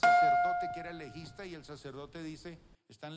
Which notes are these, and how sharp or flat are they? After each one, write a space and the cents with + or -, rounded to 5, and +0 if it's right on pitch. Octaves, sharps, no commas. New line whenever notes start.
F5 +20